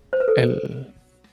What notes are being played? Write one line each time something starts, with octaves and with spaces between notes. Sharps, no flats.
C5
B4
A4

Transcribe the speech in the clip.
el...